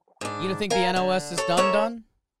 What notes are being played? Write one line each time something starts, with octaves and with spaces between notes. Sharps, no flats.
G#2 D4
A#4 F5 G#5
D3
A4 C#5
A#3 C#4 A4 C#5 E5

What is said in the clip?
You don't think the NOS is done? Done?